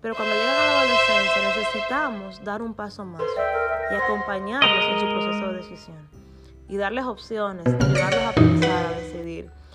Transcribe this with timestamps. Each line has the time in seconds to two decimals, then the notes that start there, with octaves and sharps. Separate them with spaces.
0.16 C5 E5
3.19 A4 B4 C5 C6
3.36 D5 E5 G5
3.53 A#4
3.69 E5
3.82 A#6
3.99 C5 F#5 C6
4.62 G#3 A#4 D#5
7.66 B2
7.80 A#1 C#3 F6
7.95 D5 A#6 C#7
8.12 C#5 F#5
8.37 F#2 A#2 E3 D#4
8.62 B4 F#5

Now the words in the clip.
Pero cuando llegan a la adolescencia necesitamos dar un paso más y acompañarlos en su proceso de decisión y darles opciones, ayudarlos a pensar, a decidir.